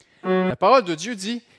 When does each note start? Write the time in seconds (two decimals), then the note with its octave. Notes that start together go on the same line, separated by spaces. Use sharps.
0.24 F#3